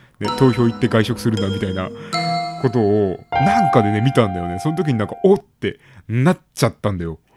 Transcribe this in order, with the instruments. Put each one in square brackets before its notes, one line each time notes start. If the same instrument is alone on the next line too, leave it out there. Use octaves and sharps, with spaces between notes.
[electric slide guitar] G#2 B3 B4 [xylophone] A#5 E6
[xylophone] A#4
[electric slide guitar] E3 [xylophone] F5 E6
[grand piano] F5 G5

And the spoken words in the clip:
ね、投票行って外食するんだみたいなことをなんかでね見たんだよね。その時になんかおってなっちゃったんだよ。